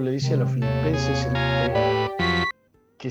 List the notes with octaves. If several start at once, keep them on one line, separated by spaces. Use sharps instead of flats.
C3 D#3 F#3 G#3
D#2 A3 C#5
G#4
F4 G#5 A#5
A2 G4 B4 D5
F2 F3 F#3 C#6 B6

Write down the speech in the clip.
le dice a los filipenses eh, que